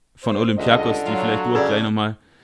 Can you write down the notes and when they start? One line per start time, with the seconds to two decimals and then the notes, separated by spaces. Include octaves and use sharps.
0.24 C5
0.58 C#2 G2 D3 D#5
1.06 F#3 F4
1.55 C#3 A4 D5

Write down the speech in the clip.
von Olympiakos, die vielleicht du auch gleich nochmal